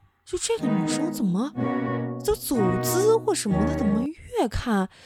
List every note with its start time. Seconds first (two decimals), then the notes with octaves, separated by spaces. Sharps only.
0.59 D#3 G#3 B3 D#4
1.56 B2 A#3 C#4 F#4
2.54 B2 A#3 D#4 F#4
3.51 D#2 D#3 F#3 C#4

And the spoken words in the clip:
就这个女生怎么就走姿或什么的，怎么越看